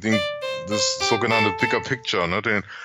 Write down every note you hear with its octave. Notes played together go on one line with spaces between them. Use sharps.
D5
C5
C5
G4
A4
A4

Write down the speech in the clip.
den, das sogenannte Bigger Picture, ne, den,